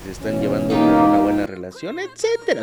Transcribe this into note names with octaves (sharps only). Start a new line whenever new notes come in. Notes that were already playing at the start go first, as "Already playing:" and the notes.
B2 E3 C#4
A#3 D#4 F4 G4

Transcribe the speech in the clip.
se están llevando con una buena relación, etcétera.